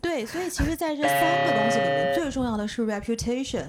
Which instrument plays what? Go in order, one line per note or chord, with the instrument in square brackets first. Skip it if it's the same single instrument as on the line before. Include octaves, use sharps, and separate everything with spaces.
[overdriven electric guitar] C#5 F5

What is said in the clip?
对，所以其实在这三个东西里面，最重要的是 reputation。